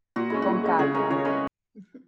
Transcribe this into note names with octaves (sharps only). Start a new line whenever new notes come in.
A#2 F#4
G#3 C#4 E4
F#4
A#2
G#3 C#4
C#3 G#4
G#3 C#4 A#4
C#3 C#5
G#3 C#4 B4